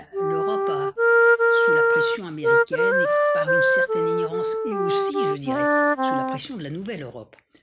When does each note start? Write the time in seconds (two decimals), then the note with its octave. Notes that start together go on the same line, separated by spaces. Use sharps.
0.14 G4
0.97 A#4
1.38 A#4
2.43 A#4
2.72 C5
2.77 A#4
2.92 C5
3.05 D5
3.46 C5
3.88 A4
4.31 A4
4.72 G4
5.13 G4
5.45 C4
5.55 D4
5.97 C4